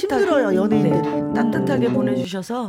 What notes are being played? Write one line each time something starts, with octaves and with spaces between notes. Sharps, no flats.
G#4
D4
A3
D3
A4
D4
G#3
C3
B2
C4